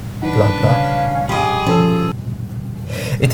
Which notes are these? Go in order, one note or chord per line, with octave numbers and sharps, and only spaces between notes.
E3 D4 D#4 B4 F#5
C#3 C#4 F5
G4 G#4 D#5 B5 C6
F3 C#4 A4 E6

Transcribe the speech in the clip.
blah blah. It